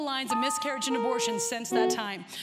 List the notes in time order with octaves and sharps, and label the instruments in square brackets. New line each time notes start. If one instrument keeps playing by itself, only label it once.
[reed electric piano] A5 D#6
[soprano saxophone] A#4
[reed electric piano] B3 A4 [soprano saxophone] F#4